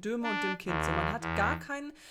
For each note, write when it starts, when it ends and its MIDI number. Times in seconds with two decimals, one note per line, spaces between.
0.23 0.52 62
0.66 1.10 39
1.21 1.53 40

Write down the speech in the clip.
Döme und dem Kind so. Man hat gar keinen,